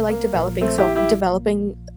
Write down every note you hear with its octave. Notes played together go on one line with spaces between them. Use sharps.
A#3
A3 C4
E4 G4
E4 G4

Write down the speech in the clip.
like developing so developing